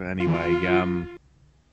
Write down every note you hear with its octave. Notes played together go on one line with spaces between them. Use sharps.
F4
E3
F4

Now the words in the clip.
Anyway, um,